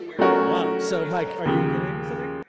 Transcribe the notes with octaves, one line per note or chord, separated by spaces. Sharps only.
F#3 A3 C#4 F#4 A#4
D#2 C#3 F3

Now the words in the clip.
Wow. So Mike, are you getting something?